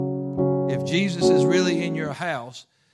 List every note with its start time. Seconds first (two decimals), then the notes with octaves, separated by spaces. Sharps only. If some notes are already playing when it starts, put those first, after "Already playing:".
Already playing: C#3 F#3 C#4
0.37 C#3 F#3 C#4
1.21 F#3 A3 C#4 F#4